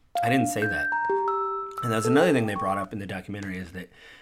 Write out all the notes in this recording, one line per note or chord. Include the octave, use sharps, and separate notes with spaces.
F5
D4
G6
A#5
G4
E6
E6
A4
G5
C#6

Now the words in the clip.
I didn't say that. And that's another thing they brought up in the documentary is that